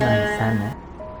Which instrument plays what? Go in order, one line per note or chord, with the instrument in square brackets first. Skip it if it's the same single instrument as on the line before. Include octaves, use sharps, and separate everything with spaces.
[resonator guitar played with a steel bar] G#3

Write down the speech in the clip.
manzana,